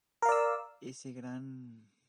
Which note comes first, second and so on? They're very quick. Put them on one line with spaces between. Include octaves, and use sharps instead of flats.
A#4 F5 D5 E6